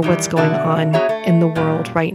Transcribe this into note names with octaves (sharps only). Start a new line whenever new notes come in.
D#3 E3 G3
B2 D3 F#4 E5 A5
B3 F#4 G#4 C#5 E5 A#5
A3
F#2 A#2 G3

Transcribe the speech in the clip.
what's going on in the world right